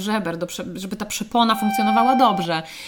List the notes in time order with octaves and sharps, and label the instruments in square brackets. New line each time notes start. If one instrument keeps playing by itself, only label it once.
[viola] G5